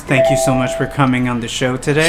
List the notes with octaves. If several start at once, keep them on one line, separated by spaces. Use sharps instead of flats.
F#4
E5
G5